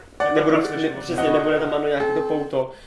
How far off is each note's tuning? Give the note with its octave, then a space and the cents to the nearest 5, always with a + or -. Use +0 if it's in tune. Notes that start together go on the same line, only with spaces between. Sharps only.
D5 +0 F#5 +0
D#4 +0 F#4 +0 F#5 +0
C4 +0 A4 -40